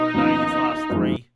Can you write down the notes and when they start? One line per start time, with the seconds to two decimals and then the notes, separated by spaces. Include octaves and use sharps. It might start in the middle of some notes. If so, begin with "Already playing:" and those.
Already playing: D#4
0.14 D#2 C#3 F3 B3
0.90 F#1 F2 D#3 G#3